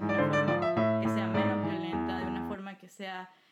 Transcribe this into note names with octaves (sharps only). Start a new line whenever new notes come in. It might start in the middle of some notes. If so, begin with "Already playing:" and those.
Already playing: G#2 E3
D5
D3 C5
D5
F3 D5
E5
A2 E5
A2
G#2 D5
E3
E2
E2